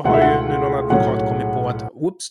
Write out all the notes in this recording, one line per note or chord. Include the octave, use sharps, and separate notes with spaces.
C#2 B2 A3 E4 F#5
E5
F#5
B1 A2 F#3 A3 C#4 F#5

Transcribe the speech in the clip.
har ju nu någon advokat kommit på att whoops,